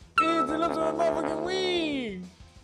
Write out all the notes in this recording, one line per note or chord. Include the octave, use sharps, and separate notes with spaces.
D2 E6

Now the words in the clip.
It's the episode of motherfucking week.